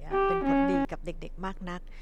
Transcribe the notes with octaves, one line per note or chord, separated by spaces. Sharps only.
G4
C#4